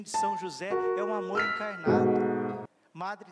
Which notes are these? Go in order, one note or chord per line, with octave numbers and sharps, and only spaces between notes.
A5
F#4 A#4
E6 F6 B6
G#2 B2 A3